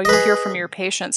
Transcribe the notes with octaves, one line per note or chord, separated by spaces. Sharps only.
G#4 B4 D#5